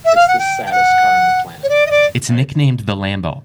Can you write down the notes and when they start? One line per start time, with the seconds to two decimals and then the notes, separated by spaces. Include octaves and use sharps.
0.05 E5
0.15 F5
0.28 F#5
0.39 G5
0.66 G5
0.72 F#5
1.63 C#5
1.69 D5
1.86 D#5
1.90 D5